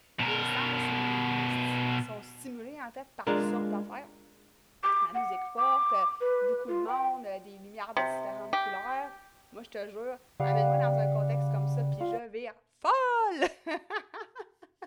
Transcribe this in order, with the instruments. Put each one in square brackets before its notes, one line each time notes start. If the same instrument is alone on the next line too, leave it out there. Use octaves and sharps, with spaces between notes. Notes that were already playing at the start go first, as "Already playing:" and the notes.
[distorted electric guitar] B2 A#4
[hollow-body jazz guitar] G#3 D4 F4 G#4 A#4
[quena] D6
F#5
D6
B4
F4
G5
[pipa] C3
G4
[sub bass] C#3 [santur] G3 F5 F#5
[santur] F4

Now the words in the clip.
mes sens sont stimulés, en fait, par toutes sortes d'affaires. la musique forte, beaucoup de monde, des lumières de différentes couleurs. Moi, je te jure, amène-moi dans un contexte comme ça, puis je vire folle!